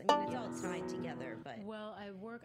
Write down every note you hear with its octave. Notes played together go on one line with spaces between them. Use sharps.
E2 D4
B2
E2
F#3
E2
B2
E2